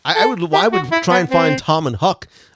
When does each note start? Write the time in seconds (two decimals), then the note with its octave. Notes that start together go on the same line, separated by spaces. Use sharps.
0.15 A4
0.53 G4
0.73 F#4
0.92 E4
1.11 B3
1.31 C4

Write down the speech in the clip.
I, I would I would try and find Tom and Huck